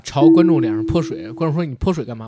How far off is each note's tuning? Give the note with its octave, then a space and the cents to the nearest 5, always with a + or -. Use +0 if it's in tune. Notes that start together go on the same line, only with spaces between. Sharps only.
E4 -10